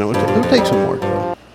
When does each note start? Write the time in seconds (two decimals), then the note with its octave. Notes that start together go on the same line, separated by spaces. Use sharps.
0.14 G2 F3
0.28 G2
0.43 F2
0.57 F2 G3
0.73 G2
1.02 G2 F3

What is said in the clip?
It would, t- it would take some work, though.